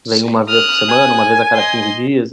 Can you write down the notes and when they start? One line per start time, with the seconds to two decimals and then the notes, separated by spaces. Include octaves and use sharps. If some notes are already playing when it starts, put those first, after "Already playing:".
0.49 D#6 F6 F#6
0.89 G#5
1.55 D#5 C6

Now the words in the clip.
Vem Sim. uma vez por semana, uma vez a cada 15 dias.